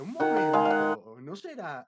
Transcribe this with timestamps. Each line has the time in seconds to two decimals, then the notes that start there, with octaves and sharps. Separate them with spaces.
0.20 D#3 F#5
0.37 F#5
0.53 G#3 F5
0.65 F5
0.70 F#5